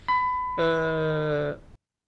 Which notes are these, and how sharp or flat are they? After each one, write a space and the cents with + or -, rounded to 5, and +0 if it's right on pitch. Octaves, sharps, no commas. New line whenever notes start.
B5 +25